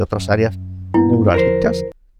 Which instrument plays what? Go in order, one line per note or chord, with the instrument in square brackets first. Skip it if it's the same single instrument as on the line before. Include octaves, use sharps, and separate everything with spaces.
[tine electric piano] F#2
[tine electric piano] G2 A#3 B3 [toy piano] E4
[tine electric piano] E2 D3 F3 [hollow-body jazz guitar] A#4 C5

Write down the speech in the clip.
otras áreas neurálgicas,